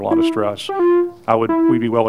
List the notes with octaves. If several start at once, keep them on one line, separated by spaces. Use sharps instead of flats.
E4
G4
F4
E4